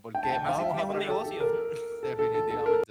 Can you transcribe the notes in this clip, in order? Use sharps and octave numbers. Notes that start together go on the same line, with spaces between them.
G5
A5
G5
F5
E5
G4
A4
A4
A#4
A4
A4
A4
A4
A#4